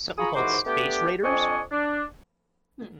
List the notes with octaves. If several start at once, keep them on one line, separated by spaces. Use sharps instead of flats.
F4 G#4 A#5 B5 C#6 D#6
D#2 G#2 E3 F#4 C5 D6
A3 B3 D4 G4
F2 C4 D4 D#5 G#5 C#6
D4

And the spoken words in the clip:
something called Space Raiders? Hmm.